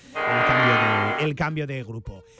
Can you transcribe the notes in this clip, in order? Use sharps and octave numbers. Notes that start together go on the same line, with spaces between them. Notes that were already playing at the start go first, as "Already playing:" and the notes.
G2 B2 D3 D#3 G#3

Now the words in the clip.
el cambio de, el cambio de grupo.